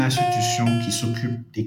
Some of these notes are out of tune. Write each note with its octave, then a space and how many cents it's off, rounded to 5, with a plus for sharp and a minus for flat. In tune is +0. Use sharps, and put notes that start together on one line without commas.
F4 +40
F4 -40